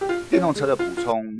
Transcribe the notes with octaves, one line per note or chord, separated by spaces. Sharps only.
G4
F4
C#4
G#3
F4
F4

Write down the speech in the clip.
电动车的补充